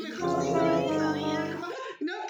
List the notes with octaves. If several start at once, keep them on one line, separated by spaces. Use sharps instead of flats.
F2 C#3 E3 F4
E4
G2 D3 D#4
D#4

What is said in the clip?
mejor signo del zodíaco.